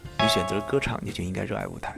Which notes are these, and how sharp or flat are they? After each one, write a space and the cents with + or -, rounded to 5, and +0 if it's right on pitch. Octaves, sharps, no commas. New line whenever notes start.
C#5 -5 E5 +0 G#5 +0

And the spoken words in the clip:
你选择了歌唱，你就应该热爱舞台。